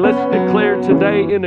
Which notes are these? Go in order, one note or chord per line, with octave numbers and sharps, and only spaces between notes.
B3 C#4
F#3
F#3
E3 C#4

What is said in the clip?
let's declare today in